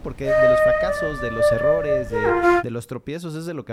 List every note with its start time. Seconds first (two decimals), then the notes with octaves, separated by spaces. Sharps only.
0.25 D#5
0.86 D5
2.11 A#4
2.25 F4
2.41 F4